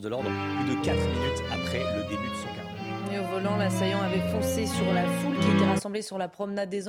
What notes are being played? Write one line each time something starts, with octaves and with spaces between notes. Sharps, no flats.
G2 D3 G3 G4
E2 B2 G3 A#4
B4
F2 C3 F3 D5
D#5
G#2 F3 C#5
G#4
A2 F#3 G4
F4
A2 F#3
E4
F2 C#3 F3 D#4
C4
A#2 F3 C#4
G2 E3 G3 C#4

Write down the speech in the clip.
de l'ordre plus de 4 minutes après le début de son carnage. Au volant, l'assaillant avait foncé sur la foule qui était rassemblée sur la promenade des